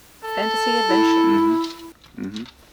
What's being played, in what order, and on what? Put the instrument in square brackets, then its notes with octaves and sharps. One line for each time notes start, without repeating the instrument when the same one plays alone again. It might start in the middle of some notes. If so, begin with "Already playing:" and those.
[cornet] A4
[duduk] E4